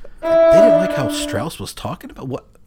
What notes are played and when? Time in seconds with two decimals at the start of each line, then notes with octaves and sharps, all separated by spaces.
0.23 E4
0.58 D4